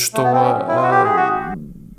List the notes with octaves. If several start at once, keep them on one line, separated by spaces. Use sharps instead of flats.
A3
B3
C4
C#4
E4
F4
F#4
G4
G#4
F#4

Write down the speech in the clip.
что э,